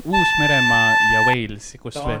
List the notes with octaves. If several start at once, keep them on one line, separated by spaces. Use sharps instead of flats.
A5